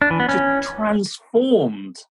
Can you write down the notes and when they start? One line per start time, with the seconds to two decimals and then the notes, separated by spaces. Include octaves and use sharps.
0.02 D4
0.11 E3
0.20 B3
0.29 C#4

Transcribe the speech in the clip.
just transformed